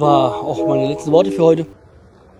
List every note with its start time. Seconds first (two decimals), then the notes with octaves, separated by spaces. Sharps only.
0.03 E4 G#4 B4 D#5 G#5
0.56 E4 G#4 B4 D#5 G#5
1.08 D4 G4 B4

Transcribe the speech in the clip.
war auch meine letzten Worte für heute.